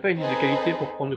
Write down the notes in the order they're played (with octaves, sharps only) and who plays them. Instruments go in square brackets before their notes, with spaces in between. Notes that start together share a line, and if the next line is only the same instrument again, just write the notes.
[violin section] C4 D#4 G#4 A4 B4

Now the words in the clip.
pas une liste de qualité pour prendre le